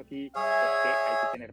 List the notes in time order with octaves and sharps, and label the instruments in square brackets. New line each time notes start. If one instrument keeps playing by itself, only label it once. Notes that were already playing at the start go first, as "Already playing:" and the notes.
[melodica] G#4 C#5 [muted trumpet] E5